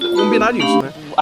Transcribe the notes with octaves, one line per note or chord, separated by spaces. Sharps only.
F4
D#4 F#4 B4 A5 B5
B3
A3 C#4 D4 G4 F5 B5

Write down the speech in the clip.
combinar isso, né?